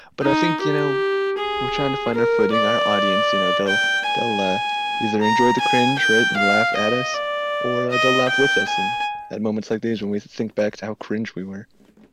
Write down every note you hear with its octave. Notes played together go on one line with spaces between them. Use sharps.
D#4
G4
G#4
A#4
D5
G5
G#5
A#5
G#5
G5
F5
D#5
D5
D#5
G5
G#5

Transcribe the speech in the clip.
But I think, you know, we're trying to find our footing, our audience, you know, they'll they'll uh, either enjoy the cringe, right, and laugh at us, or uh, they'll laugh with us and at moments like these when we think back to how cringe we were.